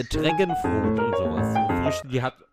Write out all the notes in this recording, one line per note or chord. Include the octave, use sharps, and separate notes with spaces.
D#3
G#5
F#5
F2
A2
A#4
C#5
D#2
A1
G5
F2
D#5